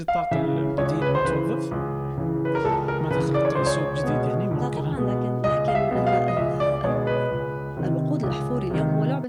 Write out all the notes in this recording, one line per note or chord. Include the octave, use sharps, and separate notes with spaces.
F5
C#3 E3 E5
C#2 C#5
B4
C5
C#3 E3 B4
C#2
C#3 E3
B4
A#4
C#2 A4
A#4
C#3 E3 B4
D5
C#5
C#2 C5
C#5
B2 G#3 B3
C#2
B2 G#3 B3
C#2 D#5
F5
E5
B2 G#3 B3
F5
D#5
C#2 E5
D5
B2 G#3 B3 C#5
B4
C#2
C3 D#3
C#2
C3 D#3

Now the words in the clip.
الطاقة البديلة ما توظف؟ ما تخلق سوق جديد يعني؟ ممكن. لا طبعا لكن لكن ال ال ال الوقود الأحفوري اليوم هو لعبة